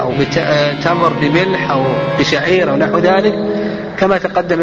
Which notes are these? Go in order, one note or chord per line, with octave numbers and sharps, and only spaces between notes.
A1 D3 F5
A#2 C#4 A#4
F2 D#3
C4 E4 C#5 G#5
A2 E3 G#3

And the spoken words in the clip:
أو تمر بملح أو بشعير أو نحو ذلك كما تقدم